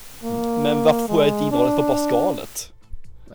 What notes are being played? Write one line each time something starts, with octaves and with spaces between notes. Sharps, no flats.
A#3
G#3
D4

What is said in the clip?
Mm. Men varför får jag inte innehållet? För bara skalet?